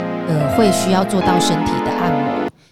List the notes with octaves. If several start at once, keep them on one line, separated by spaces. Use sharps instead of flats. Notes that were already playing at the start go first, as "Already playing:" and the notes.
Already playing: A#2 F3 G#3 C4 D#5
E5
F5
E5
G#3 B3 D4 F4 A4 G#5
A#5
F5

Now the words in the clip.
呃会需要做到身体的按摩。